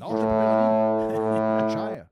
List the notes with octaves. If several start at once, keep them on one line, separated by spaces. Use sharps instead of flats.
A2
A2